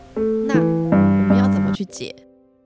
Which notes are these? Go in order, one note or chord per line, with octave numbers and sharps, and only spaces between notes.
A3
E3
G2
G2